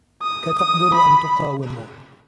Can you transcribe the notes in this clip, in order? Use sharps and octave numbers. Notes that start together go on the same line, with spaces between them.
D#6
D#6
B5